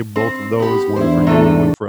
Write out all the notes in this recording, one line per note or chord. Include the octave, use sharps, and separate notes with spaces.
C4
B3 G4
E2 D4 E4 C5
C3 A3 A4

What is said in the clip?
both of those, one for you and one for